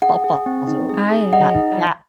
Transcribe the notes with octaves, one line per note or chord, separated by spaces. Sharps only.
G#4 F#5
G#4
C4
D#4
G#4
G#4
D#5 F#5
D#4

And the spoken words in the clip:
papa. Zo. Ah, ja, Ja, ja. ja,